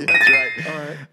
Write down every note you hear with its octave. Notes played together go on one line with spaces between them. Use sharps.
D#7
A#6
A6
D#7
C7